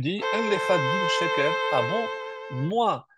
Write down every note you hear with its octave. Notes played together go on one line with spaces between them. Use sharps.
A4 C5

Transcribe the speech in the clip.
dit, Un lecha din sheker. Ah bon, moi,